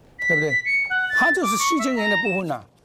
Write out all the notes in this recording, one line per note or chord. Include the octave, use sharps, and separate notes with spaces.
B6
C#7
F#5
A6
D6
C#6
E5
A#5
E7